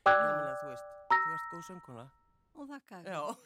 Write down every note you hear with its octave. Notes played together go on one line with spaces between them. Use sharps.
D5 G5 D6 E6 F#6 G#6
A#5 E6 A#6